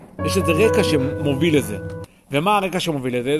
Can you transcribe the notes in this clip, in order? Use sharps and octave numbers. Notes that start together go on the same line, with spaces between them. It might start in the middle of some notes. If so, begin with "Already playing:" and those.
F#2 C#5
C#5
D#3
B4
G#2
E3